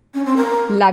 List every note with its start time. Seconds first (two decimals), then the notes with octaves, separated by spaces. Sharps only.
0.14 C#4
0.25 C4
0.37 A#4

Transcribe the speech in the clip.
La